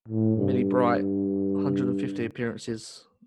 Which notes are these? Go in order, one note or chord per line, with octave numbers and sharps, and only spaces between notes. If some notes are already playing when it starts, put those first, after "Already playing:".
A2
G2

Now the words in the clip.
Millie Bright, 150 appearances.